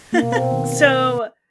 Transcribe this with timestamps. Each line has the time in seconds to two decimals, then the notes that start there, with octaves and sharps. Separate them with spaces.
0.13 A#3
0.22 B2
0.32 C4
0.42 B2
0.51 D#3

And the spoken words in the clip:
so